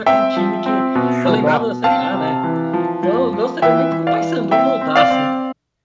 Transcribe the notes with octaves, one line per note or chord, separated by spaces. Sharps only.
C4 E5 G5
F3
C4
B2
B2
B2
C4 F5 A5
C3
E3
F3
F3
F3
E3 E5 G5
E3
D5 F5
E3
C4 E5 G5
C4
D5 F5
C4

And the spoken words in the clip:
aquele time que eu lembrava da Série A, né? Então eu gostaria muito que o Paysandu voltasse.